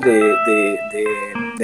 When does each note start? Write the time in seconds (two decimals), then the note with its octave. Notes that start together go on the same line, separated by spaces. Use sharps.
0.03 G4
0.21 E5
1.06 C5
1.35 A#3